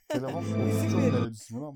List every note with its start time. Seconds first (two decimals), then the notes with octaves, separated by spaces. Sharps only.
0.20 G#2 E3 A3 C4 D6
0.58 D#6
0.95 D6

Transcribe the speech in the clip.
Telefon 33 verin. melodisi mi lan?